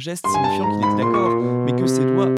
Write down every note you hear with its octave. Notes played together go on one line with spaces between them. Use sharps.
G2 C6
G#5
A5
G#2 A#5
B5
A#2 C6
C#6
C6
B2
C3